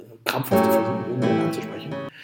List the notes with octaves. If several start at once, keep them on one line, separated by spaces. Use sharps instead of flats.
F#3 A3 C#4 E4 G4
E3 A3 E4 G4
C#3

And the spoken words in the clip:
krampfhaft zu versuchen, irgendjemanden anzusprechen